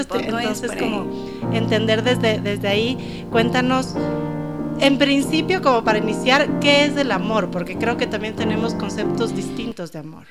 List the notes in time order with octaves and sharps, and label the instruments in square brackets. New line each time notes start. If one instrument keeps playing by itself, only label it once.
[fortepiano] C3 G3 A#3 D#4 G4
C3 G3 A#3 D#4 G4
A#2 F3 C4
A#2 F3 C4
G2 D3 F3 A#3 F4
G2 D3 F3 A#3 F4
D#2 D#3 A#3 D4
D#2 D#3 A#3 D4
C2 C3 F3 A#3 D#4
C2 C3 F3 A#3 D#4
C3 F3 A#3 D4
C3 F3 A#3 D4
G2 F3 A3 D#4
G2 F3 A3 D#4
D3 G3 C4 F4